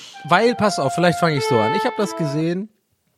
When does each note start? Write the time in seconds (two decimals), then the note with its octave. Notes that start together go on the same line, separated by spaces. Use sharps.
0.16 G5
0.58 F5
1.38 A4
2.00 E4